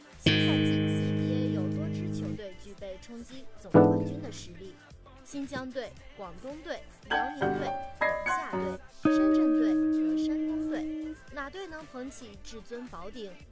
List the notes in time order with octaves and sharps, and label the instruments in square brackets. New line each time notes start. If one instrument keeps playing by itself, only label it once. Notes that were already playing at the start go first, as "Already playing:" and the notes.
[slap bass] G#2 D#3
[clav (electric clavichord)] G#2 E3 B3 D4 A4 F#5
[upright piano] F#5 G5 A5 G6 G#6 F#7
G2 B2 D3 G4 F#5 G6
C#5 G5
D5 D#5 B5 G#6 A#6 C7
F#5 C6 F#6 G#6 C#7
F#2
[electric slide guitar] D#4 C#5